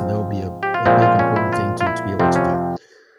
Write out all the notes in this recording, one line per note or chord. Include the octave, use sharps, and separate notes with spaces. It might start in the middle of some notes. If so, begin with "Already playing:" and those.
Already playing: G#2 F3 C4
G4
F4
A#2 F3 G#3 C4 E4
F4
C#4
E4
F4
F4
E4
F2 C3 F3 C4
C#4